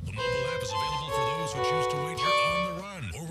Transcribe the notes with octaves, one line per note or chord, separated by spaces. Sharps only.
B4 C5
A5 C6
A4 C#5
F#4 B4
D5 C#6